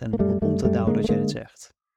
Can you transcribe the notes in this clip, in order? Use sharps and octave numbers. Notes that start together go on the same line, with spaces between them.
A#3
F#2 G3 A3
F#2 G3 A3
F#2 G3 A3
D3 G#3 A#3
A3
D3 G#3 A#3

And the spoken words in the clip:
En hoe komt het nou dat jij dit zegt?